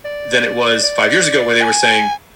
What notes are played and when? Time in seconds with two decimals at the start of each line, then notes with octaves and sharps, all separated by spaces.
0.05 D5
0.83 D5
1.62 G#5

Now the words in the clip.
than it was five years ago, where they were saying,